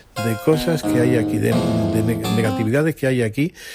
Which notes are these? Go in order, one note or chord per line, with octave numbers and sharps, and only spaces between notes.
C5 F5 G#5
B2
D#2 G#2
E2 A2 E3 F3 G#3
F#3 G#4 A5 D6
C4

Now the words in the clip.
de cosas que hay aquí, de, negatividades que hay aquí